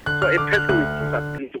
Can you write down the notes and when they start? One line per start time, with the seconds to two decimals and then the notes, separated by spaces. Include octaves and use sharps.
0.06 D3 F#6
0.22 F6
0.38 D3 D6
0.53 F#6
0.69 D2 F#6
1.01 D3